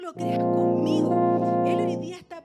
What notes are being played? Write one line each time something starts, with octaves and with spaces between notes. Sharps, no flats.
A#2 F3 G#3 C4 F4
D#4
F4
F4